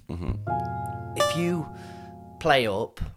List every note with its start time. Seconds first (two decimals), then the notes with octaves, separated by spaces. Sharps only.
0.28 G#2
0.47 F2 B2 F5 G#5
1.20 D5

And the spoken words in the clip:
Mm-hmm. If you play up,